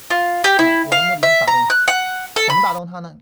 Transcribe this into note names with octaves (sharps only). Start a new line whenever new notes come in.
F4
G4
E4
F5
E5
A#5
F#6
F#5
A4
B5